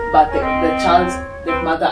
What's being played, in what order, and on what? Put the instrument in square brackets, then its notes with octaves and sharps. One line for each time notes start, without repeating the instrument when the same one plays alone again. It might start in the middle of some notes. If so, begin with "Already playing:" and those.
Already playing: [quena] A#4
[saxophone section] C#4
[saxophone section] C4 [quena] D#5
[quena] C#5
[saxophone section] C4 [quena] B4